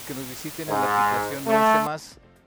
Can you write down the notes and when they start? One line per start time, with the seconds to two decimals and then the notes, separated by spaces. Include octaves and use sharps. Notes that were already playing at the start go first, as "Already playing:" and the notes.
0.68 G#2
1.46 A3